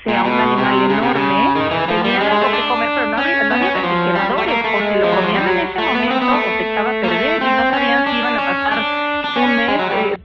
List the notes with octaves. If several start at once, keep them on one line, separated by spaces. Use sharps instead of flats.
A#2
B2
C3
C#3
C3
C#3
D#3
E3
F3
G3
G#3
G#3
A3
D4
C#4
B3
C#4
F#3
F3
G3
A3
A#3
A3
G#3
F3
F#3
F3
G3
F#3
A3
B3
C4
B3
A3
A#3
A3
C4
C#4
D4
C#4
D4
D4
C#4
G#3
F#3
G3